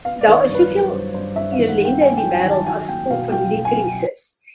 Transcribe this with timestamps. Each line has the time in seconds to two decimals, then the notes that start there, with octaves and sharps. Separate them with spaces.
0.05 B3 F5
0.21 D5
0.27 D#3
0.38 C#5
0.49 G2
0.54 B4
0.71 F#3 A#4
0.92 G2 C5
1.14 G2 C5
1.36 G2 E5
1.52 F5
1.58 D#3
1.69 F#5
1.80 D#3
1.85 G5
2.01 B3 G#5
2.18 G5
2.23 F#3
2.34 G#5
2.45 D#3
2.51 A5
2.67 F#3 G#5
2.88 A#3 G5
3.10 B2 F5
3.32 F#3 G5
3.54 B2
3.65 G#5
3.76 F#3